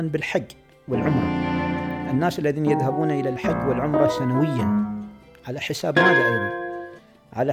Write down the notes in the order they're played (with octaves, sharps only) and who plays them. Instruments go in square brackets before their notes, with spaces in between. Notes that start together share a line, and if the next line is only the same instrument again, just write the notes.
[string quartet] F2 C4 D4 [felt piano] D3 G#3 E4
[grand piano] D#3
F#4
A#1
D#4
B4
E4
G#2
[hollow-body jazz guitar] F4 A#4 [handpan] C5 [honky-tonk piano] G#6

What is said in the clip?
بالحج والعمرة. الناس الذين يذهبون إلى الحج والعمرة سنويا. على حساب ماذا أيضا؟ على